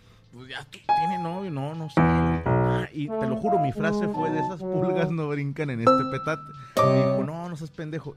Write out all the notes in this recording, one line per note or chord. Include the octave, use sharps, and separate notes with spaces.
G#5
E2
B1
A3
G#1 A3 E4 D#5 F5
G#3
B2 F#3 D#4 A5
F#3
C4 E6
C3 G3 C#5 D#5 D6